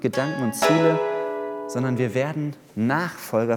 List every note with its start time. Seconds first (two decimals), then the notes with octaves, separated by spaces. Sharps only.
0.13 C#4
0.62 D4 G#4 B4 E5 G#5 A#5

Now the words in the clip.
Gedanken und Ziele, sondern wir werden Nachfolger